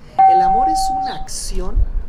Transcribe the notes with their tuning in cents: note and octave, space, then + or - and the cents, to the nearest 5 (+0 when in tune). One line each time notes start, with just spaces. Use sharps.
G5 -35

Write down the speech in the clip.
El amor es una acción